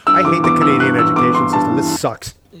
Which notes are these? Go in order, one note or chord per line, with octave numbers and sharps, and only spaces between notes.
G2 E6
E3 D6
B3 D6
G2 E6
G2 F#6
E3 E6
B3 D6
G2 C6
G2 A5
E3